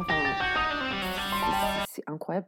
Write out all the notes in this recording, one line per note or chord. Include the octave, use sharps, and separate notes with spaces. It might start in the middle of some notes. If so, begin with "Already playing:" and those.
Already playing: D6
G4 A#6
A6
F#4 G6
D#4 D#6
D4
C4
G3
F#3
G3
C6
A5
G5
D#5